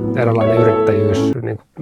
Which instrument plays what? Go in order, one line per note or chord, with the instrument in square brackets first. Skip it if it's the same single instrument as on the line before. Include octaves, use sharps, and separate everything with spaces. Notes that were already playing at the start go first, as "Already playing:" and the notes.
Already playing: [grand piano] A2 F#3 B3
C#5
E5
A4
A4
A2 A3 C#4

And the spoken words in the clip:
erilainen yrittäjyys niin